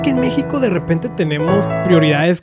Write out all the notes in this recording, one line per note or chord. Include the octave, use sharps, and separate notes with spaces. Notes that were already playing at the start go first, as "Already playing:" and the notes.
Already playing: F#1 E2 E3 E5
B4
B4
A1 A2 E3 C#5
E5
C#5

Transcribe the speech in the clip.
que en México de repente tenemos prioridades